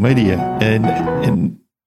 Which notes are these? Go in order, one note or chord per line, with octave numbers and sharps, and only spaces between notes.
C#2
B2
F#3 F#5
C#2
C#2
E2 F#5
E2
B4
C#3